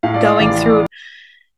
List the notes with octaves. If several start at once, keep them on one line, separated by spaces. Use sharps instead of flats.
A2 F5
D5
F5
A1 D5
D5